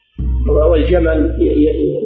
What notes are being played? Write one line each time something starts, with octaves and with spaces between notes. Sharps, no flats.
B1 A2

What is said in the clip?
والجمل